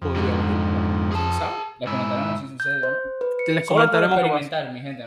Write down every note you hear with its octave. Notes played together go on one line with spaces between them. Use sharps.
F2
G#2 D3
G#4 A5
G#2 E4 E5
G6
C5
B4
C#7
F6
F#5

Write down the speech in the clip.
Podríamos ir. Bueno, ¿Quién sabe? les comentaremos si sucede o no. Les Solo por comentaremos qué pasa. experimentar, mi gente.